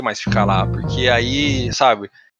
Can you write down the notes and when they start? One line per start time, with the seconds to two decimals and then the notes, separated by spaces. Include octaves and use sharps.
0.27 C2 A#2 G3
0.55 F3
0.83 A#1 G#2 D#3
1.40 A#1 G#2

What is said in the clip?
mais ficar lá, porque aí, sabe,